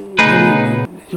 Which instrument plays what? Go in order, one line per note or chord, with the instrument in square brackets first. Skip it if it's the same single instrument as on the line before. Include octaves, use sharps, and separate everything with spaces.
[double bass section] A#2 C#3 B3 [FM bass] A3 [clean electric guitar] D#4 G#4 B4